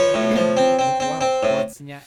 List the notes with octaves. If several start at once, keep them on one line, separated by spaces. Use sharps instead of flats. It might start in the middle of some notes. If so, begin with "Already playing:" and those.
Already playing: F3 B4 C#5
A2
F3
C4
C4
C4
C4
A2